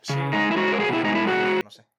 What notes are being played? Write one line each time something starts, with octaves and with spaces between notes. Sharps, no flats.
C#3
G#3 D#4
E4
G#3 F#4
A#4
B2 G#4
E4
G#3 D#4
E4
B2 F#4